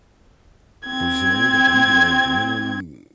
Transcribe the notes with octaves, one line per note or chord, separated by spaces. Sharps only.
C4 G#6